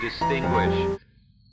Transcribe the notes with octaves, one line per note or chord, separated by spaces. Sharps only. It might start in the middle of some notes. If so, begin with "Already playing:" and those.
E3 A#5
F2
A#5
G3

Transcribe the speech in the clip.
distinguish.